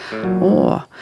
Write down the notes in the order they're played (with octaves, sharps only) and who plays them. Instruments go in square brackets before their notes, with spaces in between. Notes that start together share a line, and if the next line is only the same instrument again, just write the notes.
[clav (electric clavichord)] A2
[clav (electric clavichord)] A#2 [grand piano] F#3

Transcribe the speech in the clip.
Åh,